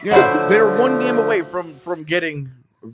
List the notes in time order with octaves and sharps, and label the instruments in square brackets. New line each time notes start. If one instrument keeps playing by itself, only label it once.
[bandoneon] D3 F3 A3 [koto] F#3 E4 C5